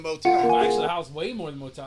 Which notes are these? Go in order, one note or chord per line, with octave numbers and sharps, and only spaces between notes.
F4 F#5
A#3
G#5
G#4